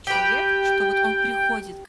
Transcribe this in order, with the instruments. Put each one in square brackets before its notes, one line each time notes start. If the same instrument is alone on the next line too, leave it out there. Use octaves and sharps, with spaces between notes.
[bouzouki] G4 B4 [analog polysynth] G5